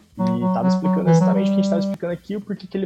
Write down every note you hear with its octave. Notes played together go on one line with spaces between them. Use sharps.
F#3
F#3
F#3
F#3
E3
F#3
G3